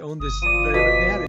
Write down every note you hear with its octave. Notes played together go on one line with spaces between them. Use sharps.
G1 D#6
F3 D5 D#7
B2 B6